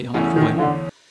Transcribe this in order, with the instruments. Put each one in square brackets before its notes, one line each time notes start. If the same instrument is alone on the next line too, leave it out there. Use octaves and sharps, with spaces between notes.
[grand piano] E2 C#3 E3 A3 C#4
[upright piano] D#3
D3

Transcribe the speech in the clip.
il y en a plus vraiment,